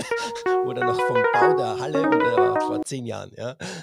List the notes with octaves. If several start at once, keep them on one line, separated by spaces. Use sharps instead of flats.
A#4
F#4
F#4
B4
B4
A#4
G#4
F#4
C#4
D#4
A#4
B4
F#4
D#4